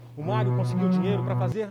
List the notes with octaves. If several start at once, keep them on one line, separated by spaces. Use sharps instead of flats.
B2
F#3
B2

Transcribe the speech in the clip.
o Mário conseguiu dinheiro para fazer